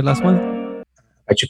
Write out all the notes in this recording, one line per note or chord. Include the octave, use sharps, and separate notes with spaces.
G3 A#3 C#4 F#5 C#6 E6
A#4 C5 D5 D#5